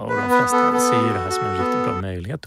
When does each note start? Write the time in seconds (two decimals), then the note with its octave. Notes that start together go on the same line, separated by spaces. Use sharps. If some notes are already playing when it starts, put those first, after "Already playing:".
0.09 B4
0.16 B3
0.30 B4
0.45 B3
0.52 A4
0.73 B3 A4
1.01 F#4
1.30 F#4
1.58 B3